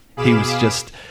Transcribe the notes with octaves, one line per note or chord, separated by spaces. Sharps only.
B2 G#4 F5 B5 D6 E7